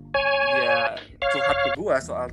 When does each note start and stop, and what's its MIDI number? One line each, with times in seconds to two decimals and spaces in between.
0.14 0.87 73
0.14 0.87 80
1.22 1.74 73
1.22 1.74 77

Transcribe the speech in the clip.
dia curhat ke gua soal